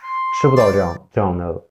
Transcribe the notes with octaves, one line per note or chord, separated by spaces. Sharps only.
C6
D5 G5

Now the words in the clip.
吃不到这样这样的。